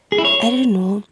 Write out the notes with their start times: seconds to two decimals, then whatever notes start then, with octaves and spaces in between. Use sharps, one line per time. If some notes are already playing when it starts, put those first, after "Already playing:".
0.12 G#4
0.18 E4
0.25 C#5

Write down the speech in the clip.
I don't know.